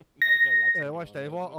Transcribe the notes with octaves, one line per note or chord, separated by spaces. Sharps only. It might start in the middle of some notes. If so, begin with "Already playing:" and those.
A#6